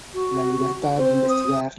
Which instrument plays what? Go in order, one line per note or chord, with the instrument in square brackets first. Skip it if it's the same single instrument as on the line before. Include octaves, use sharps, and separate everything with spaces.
[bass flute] F#4
[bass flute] C4 [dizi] C5
[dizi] D#6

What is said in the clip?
la libertad de investigar,